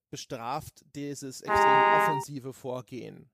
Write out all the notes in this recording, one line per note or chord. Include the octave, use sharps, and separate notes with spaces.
G#3 G4 A#5